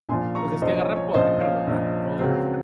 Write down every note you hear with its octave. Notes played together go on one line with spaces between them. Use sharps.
A#1 A#2 F3 G#5 C6
A#5 C#6
A#1 A#2 F3 C5 D#5
D#5
C#5
C#5
A#1 A#2 F3 C5 D#5
C#5 F5
A#1 A#2 F3
C#2 C#3 F#3 C4